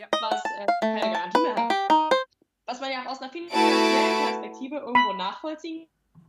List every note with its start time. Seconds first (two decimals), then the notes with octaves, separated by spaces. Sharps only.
0.13 D#5
0.31 F#5
0.45 A5
0.68 F5
0.82 A3
1.02 A3
1.15 A5
1.35 B4
1.57 A#3
1.70 G4
1.90 D#4
2.11 C5
3.52 A3 E4 F#4 B4 A5 D7
4.95 B5